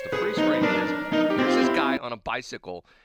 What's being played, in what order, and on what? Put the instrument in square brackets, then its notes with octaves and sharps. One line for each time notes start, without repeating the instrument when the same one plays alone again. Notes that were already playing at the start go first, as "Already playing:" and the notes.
Already playing: [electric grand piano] C5 C#5
[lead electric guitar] G#4 [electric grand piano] B4
[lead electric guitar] D#4
[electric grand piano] B4
[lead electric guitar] D4 [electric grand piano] A#4
[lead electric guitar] D#4 [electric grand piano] A#4
[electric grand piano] G4
[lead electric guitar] C4
[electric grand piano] F4
E4